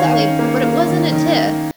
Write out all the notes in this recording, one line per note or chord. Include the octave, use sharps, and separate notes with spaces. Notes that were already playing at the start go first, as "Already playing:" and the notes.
Already playing: D#3 C#5 F5
C#4
A#3
A#3
D#3
D#3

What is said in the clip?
recently, but it wasn't at TIFF.